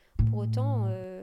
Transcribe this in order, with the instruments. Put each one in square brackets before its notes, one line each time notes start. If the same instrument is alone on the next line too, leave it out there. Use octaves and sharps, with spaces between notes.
[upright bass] A2